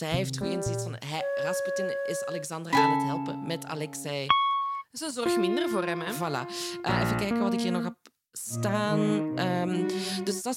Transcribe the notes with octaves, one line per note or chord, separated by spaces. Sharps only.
C3 D#3
G3 G#3 B3 C4
A#2
C#5
C#3 A4 G#5 B5
C#6
F4
A#1
A#3
A#2 D#5
D#3 D#4
C3
G3 F#4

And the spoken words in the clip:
hij heeft gewoon zoiets van... Hij, Rasputin is Alexandra aan het helpen met Alexei. Dat is een zorg minder voor hem, hè? Voilà. Eh, even kijken wat ik hier nog heb staan. Ehm, dus dat